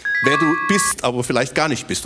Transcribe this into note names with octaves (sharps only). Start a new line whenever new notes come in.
G#6
B6
C#6
D6
B6